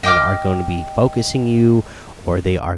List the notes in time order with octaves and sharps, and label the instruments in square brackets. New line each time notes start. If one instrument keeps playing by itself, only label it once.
[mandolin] D#5 G5 D6 F6